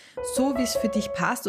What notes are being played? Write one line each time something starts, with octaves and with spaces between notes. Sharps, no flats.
B4
C#5
E5
C#5
C#5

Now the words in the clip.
so wie es für dich passt.